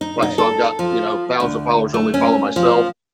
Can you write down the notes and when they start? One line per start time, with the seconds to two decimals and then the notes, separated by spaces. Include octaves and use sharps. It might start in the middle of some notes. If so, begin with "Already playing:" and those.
0.01 D#4
0.22 D#4
0.38 A4
0.79 F3
1.40 D2
1.94 A3
2.14 C#4
2.56 F3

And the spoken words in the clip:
Like, Right. so I've got you know thousands of followers. Only follow myself,